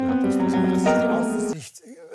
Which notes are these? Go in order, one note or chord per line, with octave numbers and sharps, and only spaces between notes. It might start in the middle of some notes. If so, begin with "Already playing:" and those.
Already playing: C4
B3
G3
F#3
G3
F#3
B3 A#4 D#5 G5 A#5
A#3
A3
G#3